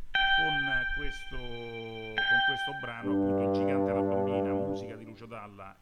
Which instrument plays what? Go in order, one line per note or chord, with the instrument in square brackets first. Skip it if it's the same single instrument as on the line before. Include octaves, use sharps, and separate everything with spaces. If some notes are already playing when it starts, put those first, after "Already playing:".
[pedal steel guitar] G5
G5
[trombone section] G2 D4